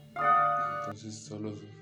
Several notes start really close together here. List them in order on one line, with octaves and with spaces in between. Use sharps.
F5 D#6 D5 F#5